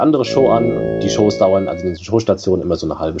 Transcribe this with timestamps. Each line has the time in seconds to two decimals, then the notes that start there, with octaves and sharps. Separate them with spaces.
0.26 A1 C#5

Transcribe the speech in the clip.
andere Show an und die Shows dauern, also in den Showstationen immer so eine halbe